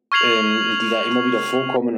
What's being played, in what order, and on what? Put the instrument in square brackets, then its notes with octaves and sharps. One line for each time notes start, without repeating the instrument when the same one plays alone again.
[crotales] C#6 F6 G#6 C7 F7 F#7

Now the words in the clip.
ähm, die da immer wieder vorkommen.